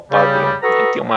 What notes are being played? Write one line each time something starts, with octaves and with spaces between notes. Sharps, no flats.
C#3 G3
F#4 A4 B4 D#5 A#5 C#6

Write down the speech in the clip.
padrão. É, tem uma